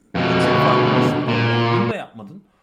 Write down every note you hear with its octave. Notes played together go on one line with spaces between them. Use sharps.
F2 B2
D2 B2
A#2